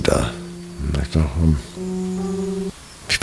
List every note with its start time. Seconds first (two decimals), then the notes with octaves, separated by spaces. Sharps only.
0.15 F3 F4
1.77 F#3 F#4
2.18 G3 G4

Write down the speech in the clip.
da? Ich, dachte, hm, ich